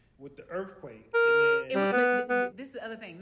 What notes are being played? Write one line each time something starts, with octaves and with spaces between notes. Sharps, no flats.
A#4
G3
B3
B3